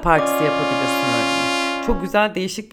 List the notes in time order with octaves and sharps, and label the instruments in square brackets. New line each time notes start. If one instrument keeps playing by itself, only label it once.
[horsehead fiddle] C#4 [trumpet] F4 [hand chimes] D5 D#5 D6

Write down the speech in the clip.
partisi yapabilirsin örneğin. Çok güzel değişik